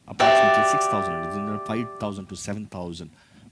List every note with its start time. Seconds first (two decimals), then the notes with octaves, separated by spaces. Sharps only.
0.20 F#4 G4 D5 E5